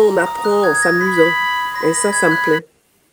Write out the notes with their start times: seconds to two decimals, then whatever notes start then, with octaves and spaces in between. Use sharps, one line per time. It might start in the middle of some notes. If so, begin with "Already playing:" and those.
Already playing: A#5
0.26 D#6
0.45 F#6
0.64 G#6
0.75 G#6
0.82 A#6
1.01 B5 B6
1.75 B5 A#6
1.94 A#6
2.13 G#6
2.31 F#6